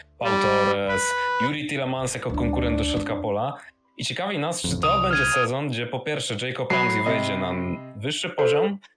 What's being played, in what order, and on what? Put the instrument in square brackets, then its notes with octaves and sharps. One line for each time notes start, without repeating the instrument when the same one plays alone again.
[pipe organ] G3
B4
[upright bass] D2 G#3 [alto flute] D4
[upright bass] F2
[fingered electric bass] A1 F2
[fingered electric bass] C2 [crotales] D#6
[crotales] F6 G#6 D#7
[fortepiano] F#3 [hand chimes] B5 C7
[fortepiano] C3 D#5
[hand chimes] A4 [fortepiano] C5